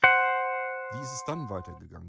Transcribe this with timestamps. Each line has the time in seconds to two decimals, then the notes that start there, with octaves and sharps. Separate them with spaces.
0.04 C5 F#5